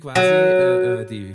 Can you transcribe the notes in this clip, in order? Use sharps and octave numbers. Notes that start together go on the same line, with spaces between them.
F#3